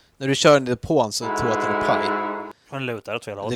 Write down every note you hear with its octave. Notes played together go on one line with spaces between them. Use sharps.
G#2 G#3 E4 F#4 A4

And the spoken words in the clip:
När du kör den i depån så tror du att den är paj. Den lutar åt fel Det håll.